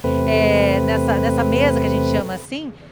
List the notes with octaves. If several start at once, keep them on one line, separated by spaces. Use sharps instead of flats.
E2 C3 A3 C4 B4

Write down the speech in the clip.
é, nessa, nessa mesa que a gente chama assim,